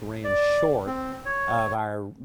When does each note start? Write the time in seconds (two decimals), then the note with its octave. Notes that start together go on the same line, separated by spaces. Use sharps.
0.24 D5
0.86 C4
1.25 C#5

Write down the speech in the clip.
ran short of our